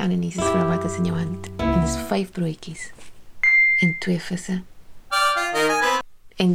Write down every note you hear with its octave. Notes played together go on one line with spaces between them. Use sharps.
F#2 E4 G4
C#2 A#3 B3 E4
C7
D5 G5 F6
F4
D#3 A#4 D#5
G#5
B3 C4 B4